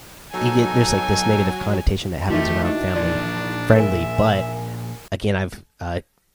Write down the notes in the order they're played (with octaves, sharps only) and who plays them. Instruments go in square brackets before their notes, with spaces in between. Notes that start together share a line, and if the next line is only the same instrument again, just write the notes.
[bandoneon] B2 D#4 A4 [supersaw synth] F#3 [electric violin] G#5
[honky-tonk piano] D#3 E3 [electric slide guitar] A3 [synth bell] F#4 D#5 E5 [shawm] G4
[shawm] D4
[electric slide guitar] A#2 F3 [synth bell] D5
[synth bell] A#4 G#5 [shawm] E5